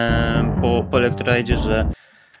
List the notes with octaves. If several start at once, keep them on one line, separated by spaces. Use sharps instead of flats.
E1 A#1 D#2 A2
G#1 D3 G3
E2 G2 F#3
G2
G#1 D#2 C#3 D4
A#1 D#2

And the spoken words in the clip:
po, po Electride, że